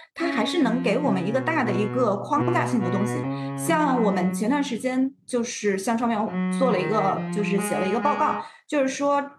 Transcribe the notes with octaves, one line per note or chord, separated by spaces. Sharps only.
C#4
F3
C#3
B2
B2
B2
B2
C#3
F3
F#3
F#3
D#3
F3
G#3
G#3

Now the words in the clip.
它还是能给我们一个大的一个框架性的东西。像我们前段时间就是向上面做了一个，就是写了一个报告，就是说